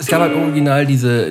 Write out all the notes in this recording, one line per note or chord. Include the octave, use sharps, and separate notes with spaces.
D4 G#4 A4 C#5 F5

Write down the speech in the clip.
es gab halt original diese,